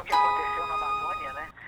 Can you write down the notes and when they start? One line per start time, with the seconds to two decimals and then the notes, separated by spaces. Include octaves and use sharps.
0.12 G#4 B5 D#6